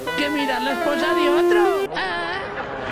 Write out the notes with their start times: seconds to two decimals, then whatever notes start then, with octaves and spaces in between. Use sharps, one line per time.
0.07 B4
0.39 A4
0.70 F4
0.81 E4
0.91 E4
1.01 F4
1.65 G4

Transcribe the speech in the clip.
que mirar la esposa de otro. Ah.